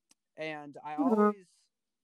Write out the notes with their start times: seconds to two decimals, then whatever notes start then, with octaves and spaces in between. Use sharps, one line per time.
0.98 D4
1.04 C4
1.10 A3
1.16 G#3